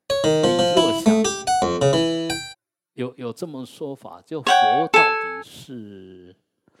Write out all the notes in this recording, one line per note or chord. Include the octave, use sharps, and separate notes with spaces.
C#5
D#3
F3
F3
E4
A3
G4
F#5
F2
C#3
E3
G5
C#5 F#5 G5
A4 G#5